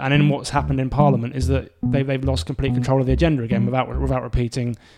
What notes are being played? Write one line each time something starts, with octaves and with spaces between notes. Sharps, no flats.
D3 G3
D2
D3 G3
E2
B2 B3
E2
B2 B3
C2
B2 G3
C2